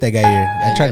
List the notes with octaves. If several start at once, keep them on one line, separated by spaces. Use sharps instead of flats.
G#5